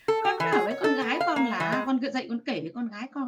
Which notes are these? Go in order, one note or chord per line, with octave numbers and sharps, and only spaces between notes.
A4
F#4
E3
G#4
C#5
A4
B3
F5
A#3
E3
G#3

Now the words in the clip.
con bảo với con gái con là, con dậy con kể với con gái, con